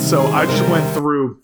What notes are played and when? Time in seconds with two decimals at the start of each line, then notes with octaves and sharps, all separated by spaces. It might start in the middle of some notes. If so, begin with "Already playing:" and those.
Already playing: C3 D#3 G3
0.19 G#4
0.38 C5
0.48 C3 D#3 G3 A#4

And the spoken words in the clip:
so I just went through